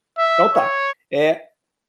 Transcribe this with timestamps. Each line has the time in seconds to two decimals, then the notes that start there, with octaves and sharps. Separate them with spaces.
0.18 E5
0.54 C#5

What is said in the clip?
Então tá. É,